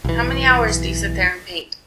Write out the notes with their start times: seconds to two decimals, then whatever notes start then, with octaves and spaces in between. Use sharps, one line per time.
0.05 B1 E3